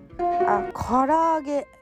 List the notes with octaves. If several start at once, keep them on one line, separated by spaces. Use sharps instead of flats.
F4
F#4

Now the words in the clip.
あ唐揚げ。